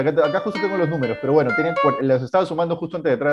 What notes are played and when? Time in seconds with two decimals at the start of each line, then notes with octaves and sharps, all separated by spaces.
0.24 D5
0.55 D#4
1.03 D4
1.49 F5
1.76 C#5